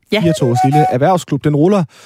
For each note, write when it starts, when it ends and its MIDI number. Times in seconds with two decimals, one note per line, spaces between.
0.22 0.35 75
0.39 0.52 72
0.54 0.65 78
0.72 0.87 78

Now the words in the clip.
Ja. Firtogs lille erhvervsklub, den ruller,